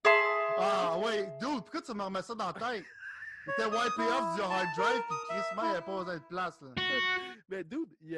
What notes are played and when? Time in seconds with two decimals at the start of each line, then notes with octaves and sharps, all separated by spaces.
0.05 G#4 E5 A5 C6
3.48 C#5
3.72 D#6
3.98 E4
4.50 A5
4.78 A#4
5.11 D#6
5.29 E5
5.62 E4
6.77 F#4